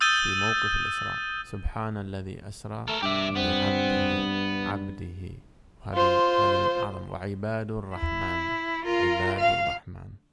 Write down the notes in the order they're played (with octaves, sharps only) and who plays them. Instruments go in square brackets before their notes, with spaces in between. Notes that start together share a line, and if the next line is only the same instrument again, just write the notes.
[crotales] D#6 E6 G6 A6 D#7 G7
[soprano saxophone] A3 [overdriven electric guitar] A4 A#4
[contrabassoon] G2 [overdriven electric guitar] G4 E5 [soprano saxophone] D6
[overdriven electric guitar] B3 [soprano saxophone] C4
[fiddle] F4 C5
[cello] E4
F4 A#4
F5